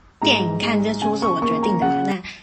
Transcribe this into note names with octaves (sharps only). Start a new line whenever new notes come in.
G#2 A#5
G#3
C#3 G#5
C#6
A#3 C#6
A#5
C#3 F#5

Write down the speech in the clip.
电影看这出是我决定的嘛？那